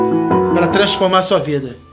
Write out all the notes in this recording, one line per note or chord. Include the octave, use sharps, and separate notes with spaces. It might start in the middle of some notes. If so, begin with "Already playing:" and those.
Already playing: A2 F#4 B4
E3
F#2 F#4 B4
E3
C#2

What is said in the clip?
para transformar a sua vida.